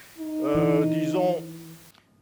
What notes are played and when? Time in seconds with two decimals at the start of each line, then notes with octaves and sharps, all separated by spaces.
0.18 D#4
0.55 E3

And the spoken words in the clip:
Euh, disons,